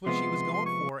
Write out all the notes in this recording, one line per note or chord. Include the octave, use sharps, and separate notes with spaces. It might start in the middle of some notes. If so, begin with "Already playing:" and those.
C3 F3 G#3 B3 C6
C6
C#6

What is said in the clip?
what she was going for.